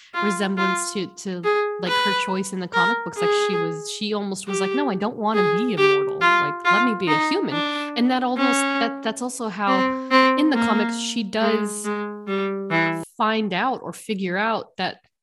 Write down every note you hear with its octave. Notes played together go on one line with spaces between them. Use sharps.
F4
F4
G#4
B4
A#4
G#4
G4
G#4
G4
F4
F4
D#4
D4
C#4
C4
C4
A#3
G#3
G#3
G3
E3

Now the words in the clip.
resemblance to to like her choice in the comic books. Like she was, she almost was like, no, I don't want to be immortal. Like, let me be a human. And that almost that that's also how in the comics she does find out or figure out that